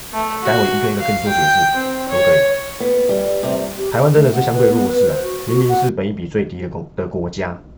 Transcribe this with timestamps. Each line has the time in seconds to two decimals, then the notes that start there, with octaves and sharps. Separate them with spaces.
0.13 A3
0.43 F#4
0.99 F5
1.28 G5
1.75 C4
2.09 C#5
2.80 B3
3.09 G3
3.43 C3
3.77 G4
3.93 G#4
4.15 A3
4.34 F#5
4.53 B4
4.68 B3
4.88 B4
5.06 C5
5.22 F#4
5.45 F#4
5.69 F#5